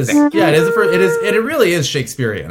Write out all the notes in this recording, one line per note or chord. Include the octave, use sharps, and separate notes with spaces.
D4
E4
A#4